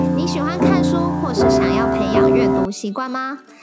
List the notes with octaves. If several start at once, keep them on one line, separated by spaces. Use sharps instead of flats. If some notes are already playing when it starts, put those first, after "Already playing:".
Already playing: F2 D3 F3
F2 D3 F3
D2 C3 G3
D2 C3 G3